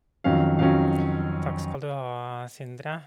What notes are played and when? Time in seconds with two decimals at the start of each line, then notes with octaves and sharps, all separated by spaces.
0.24 F2 D#3 F#3 C#4 F5
0.58 F2 D#3 F#3 C#4 F5